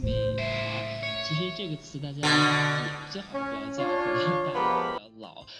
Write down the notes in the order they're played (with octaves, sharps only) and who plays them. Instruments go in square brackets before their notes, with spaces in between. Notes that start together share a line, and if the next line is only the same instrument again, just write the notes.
[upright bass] A2 C#3 [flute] C5
[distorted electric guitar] E4 C5 [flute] E5
[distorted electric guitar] C#5
[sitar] B2 D3
[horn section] C#4
D4 F4 C#5
F3 G#3 B3 G4 A#4 B5